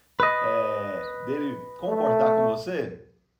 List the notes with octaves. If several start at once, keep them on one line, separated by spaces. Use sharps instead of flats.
B4 D#5
A3